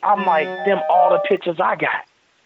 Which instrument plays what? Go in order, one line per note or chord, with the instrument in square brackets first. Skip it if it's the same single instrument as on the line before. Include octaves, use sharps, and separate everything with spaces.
[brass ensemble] F#3 [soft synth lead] A6
[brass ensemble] D#5 G5
[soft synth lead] D5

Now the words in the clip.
I'm like, them all the pictures I got.